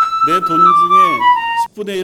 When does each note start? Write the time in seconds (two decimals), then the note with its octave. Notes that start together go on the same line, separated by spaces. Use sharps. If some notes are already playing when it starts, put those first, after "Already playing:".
Already playing: E6
0.42 E6
0.57 E6
0.66 D6
0.89 D6
1.04 C#6
1.20 B5
1.35 A#5